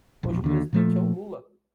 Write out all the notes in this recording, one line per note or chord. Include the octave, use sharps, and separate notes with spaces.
E1 A#1
D#2 D3
A#2 F3 A3